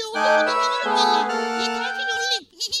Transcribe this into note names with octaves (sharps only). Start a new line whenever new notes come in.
A3 D#4 G5 G#5 D6 F#6
B4 C#5 E5 E6
A3 B3 G#4
A#3 A4 F#5 A5 F6 F#6
G5